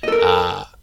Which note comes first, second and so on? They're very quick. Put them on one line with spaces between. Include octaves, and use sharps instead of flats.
D#5 A4 A#4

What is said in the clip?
uh,